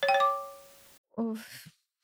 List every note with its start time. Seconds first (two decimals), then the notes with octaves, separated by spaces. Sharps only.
0.03 C#5
0.09 G5
0.14 C#5
0.20 D6